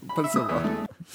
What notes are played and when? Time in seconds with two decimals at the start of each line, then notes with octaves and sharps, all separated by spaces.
0.09 B5
0.24 E5
0.36 D#6
0.49 E2
0.64 A3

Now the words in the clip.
Pas le savoir.